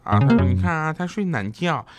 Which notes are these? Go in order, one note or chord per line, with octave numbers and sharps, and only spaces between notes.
G#2
C#3
A#3
F#2